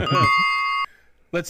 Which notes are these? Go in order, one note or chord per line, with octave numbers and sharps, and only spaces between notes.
D#6
C#6
C7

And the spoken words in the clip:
Let's